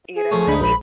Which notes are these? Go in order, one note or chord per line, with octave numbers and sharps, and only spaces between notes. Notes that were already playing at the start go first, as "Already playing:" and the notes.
G#4
F3 A3 C#4
D2 G#2 D4 D#4 B5
A#1 B5